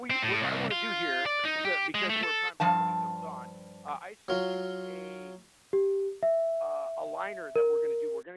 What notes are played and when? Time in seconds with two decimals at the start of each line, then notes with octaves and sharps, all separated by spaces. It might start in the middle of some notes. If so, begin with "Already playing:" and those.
0.10 C4
0.23 A2
0.43 C2
0.71 F4
1.26 D5
1.45 D#4
1.65 G4
1.95 G#3
2.10 A3
2.23 A4
2.60 G2 F3 F5 A5
4.28 F#3 F4
5.73 G4
6.23 E5
7.56 A#4